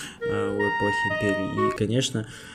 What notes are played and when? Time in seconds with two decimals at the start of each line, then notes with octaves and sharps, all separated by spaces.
0.21 A#4
0.59 A#5
1.10 D#5
1.57 F#4